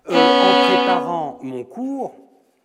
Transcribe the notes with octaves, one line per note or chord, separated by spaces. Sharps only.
B3 C#4